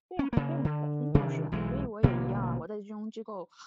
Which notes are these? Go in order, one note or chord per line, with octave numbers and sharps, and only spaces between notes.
C#4
C#3 A#3
D3
C3 D#3 E3 D4
B1 E3 G#3
A1 B2 D3 A#3